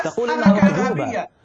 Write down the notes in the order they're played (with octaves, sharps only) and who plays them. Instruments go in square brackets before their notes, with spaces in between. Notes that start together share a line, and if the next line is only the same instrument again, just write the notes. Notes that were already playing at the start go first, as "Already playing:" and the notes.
[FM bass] G3
G3